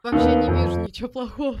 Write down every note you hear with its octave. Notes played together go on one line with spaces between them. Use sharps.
D#2 B3
F2